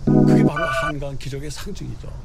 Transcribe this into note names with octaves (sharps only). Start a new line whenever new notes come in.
D3 G#3 B3 D#4 F#4
E5 D6 F#6